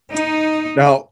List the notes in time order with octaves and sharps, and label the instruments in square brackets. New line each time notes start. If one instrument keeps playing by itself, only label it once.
[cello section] D#4